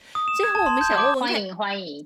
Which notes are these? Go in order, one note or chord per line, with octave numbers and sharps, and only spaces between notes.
D#6
E7
G#6
A5
C6
G6
D6